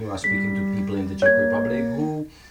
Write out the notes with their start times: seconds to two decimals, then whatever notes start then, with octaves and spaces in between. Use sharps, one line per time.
0.24 G3 B6
1.22 A#3 C#5 G#6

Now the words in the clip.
you are speaking to people in the Czech Republic who